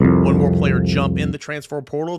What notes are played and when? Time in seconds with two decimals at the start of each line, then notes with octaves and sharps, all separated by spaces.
0.01 C2 F2